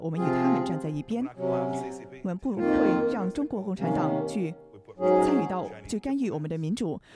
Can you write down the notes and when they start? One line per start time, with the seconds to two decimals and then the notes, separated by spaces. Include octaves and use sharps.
0.16 C3 F3 C4 F4 G#4
1.37 C3 F#3 C#4
2.57 F2 D#3 A#3 F4
3.76 C3 D#3 A#3 C#4
4.98 G#2 F#3 C#4 G#4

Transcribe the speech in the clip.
我们与他们站在一边，我们不会让中国共产党去参与到、去干预我们的民主。